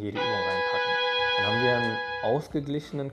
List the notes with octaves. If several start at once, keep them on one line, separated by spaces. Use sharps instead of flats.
B4 G#5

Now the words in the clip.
jede Übung reinpacken, dann haben wir einen ausgeglichenen